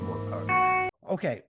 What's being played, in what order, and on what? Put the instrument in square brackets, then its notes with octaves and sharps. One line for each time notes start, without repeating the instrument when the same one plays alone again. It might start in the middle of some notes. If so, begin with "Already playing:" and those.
Already playing: [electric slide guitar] G#2 E3 A#3
F#4